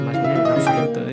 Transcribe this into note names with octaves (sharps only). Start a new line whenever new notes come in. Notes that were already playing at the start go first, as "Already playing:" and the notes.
Already playing: C#3
E3 F5
E5
E3 E5
D#5
C#3
G5
A#3